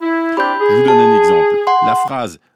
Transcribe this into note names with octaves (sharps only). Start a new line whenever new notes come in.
E4
C4 D4 G4 B5 G6
G#4
A5
F#5 C6